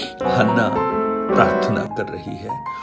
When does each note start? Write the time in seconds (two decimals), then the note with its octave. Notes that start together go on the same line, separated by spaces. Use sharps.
0.21 C3 F#3 B3 C4 F#4
0.76 A4
0.90 A3 A4
1.29 F#3 G3 B3 F#4 G4 C5 E5